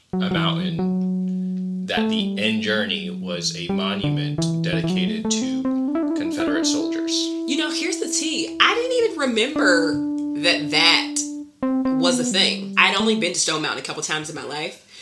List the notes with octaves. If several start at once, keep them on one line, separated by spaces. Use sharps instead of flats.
F#3
F#3
E3
F#3
E3
F#3
A3
G3
A3
G3
A3
G3
F#3
E3
G3
D3
E3
E3
E3
F#3
A3
A3
C4
C4
D4
E4
D4
E4
D4
E4
D4
E4
D4
E4
D4
E4
D4
C4
C4
B3
G3
A3